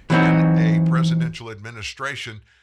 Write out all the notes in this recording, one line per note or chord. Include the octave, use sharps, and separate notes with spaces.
E3 F#3 B3 C4 D#4 F#4